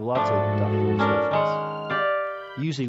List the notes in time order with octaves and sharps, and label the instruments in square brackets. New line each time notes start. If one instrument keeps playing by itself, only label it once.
[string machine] G#2 F#4 A4 [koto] F3 A3 D4
[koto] C#4 D4 A#4
[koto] D#3 G#3 F#5 [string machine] F6
[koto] G4 D5 F5
[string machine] B5 G6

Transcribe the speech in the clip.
lots of doctrinal discussions. Usually